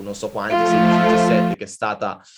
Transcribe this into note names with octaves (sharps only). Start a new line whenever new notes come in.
F3 A3 F4